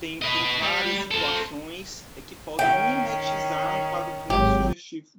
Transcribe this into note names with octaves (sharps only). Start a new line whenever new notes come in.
B4 D#5
G3
A4 C5
D#3 C#4 G5
G#1 F#3 G4